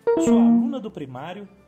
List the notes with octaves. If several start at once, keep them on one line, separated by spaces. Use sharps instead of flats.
A#4
E4
A#3